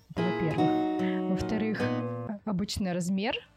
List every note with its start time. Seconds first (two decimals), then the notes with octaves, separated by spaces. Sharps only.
0.18 A#2 E4 G#4
0.51 G#4
0.58 F#3 D#4 F#4
0.99 F#3
1.40 A#2
1.80 A#2 B3 D#4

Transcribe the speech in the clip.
Это во-первых. Во-вторых, обычный размер